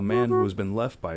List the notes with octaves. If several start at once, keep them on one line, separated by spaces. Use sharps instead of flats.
F#4
F#4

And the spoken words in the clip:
man who has been left by